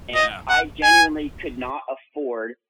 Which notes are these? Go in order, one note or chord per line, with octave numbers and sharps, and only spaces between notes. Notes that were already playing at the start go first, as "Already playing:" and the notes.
D#5
F#5
G#5